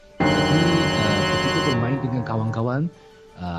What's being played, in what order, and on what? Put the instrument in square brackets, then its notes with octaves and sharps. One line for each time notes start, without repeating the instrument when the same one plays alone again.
[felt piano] F#1 C7 [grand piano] D#2 D3 D#3 [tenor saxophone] F#3 [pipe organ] C6 F#6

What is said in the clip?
Jadi uh, ketika bermain dengan kawan-kawan, uh,